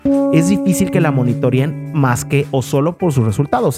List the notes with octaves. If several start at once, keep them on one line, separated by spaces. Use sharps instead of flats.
C#4
D3